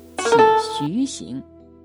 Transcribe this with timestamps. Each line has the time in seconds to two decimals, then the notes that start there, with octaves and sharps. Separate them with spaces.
0.18 F#4
0.25 A#3
0.32 A#4
0.39 A4